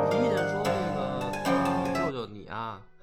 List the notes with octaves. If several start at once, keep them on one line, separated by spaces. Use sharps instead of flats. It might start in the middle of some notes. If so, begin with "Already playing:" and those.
Already playing: G#2 D#3 G3 A#3 D4
F5
F#5
G2 D3 F3
A5
G#5
F#2 C#3 F3 G5
A5
G#5
E5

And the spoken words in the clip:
提意见说这个，呃，舅舅你啊，